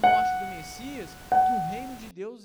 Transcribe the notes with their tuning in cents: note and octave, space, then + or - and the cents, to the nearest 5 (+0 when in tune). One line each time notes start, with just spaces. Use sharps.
F#5 -5
F#5 +20